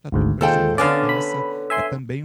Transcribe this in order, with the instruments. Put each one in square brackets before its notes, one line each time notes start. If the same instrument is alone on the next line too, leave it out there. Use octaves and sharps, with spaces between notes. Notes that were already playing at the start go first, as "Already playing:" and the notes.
[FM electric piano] G#1 D2 G#2
[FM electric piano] D#2 G#3 F4 [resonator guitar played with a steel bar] A4 C5 G5
[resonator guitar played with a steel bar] D3 B3 C#4 [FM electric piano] D5 F5
[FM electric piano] B5
E5 G#5 C6